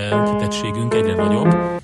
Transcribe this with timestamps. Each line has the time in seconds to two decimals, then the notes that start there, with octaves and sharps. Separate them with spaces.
0.12 G#3
0.91 A3
1.19 G#3
1.45 F3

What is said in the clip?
kitettségünk egyre nagyobb